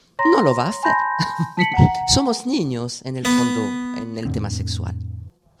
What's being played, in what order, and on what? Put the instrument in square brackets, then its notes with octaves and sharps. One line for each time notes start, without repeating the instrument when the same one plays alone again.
[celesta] C#5 A#5 C6 A#6
G#5 A5 B5 C6 G6 A#6
A5 B6 C#7 F#7
F#5 A#5
[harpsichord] B3
[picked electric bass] F2 A2 D3 C4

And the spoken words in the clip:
no lo va a hacer. Somos niños, en el fondo, en el tema sexual.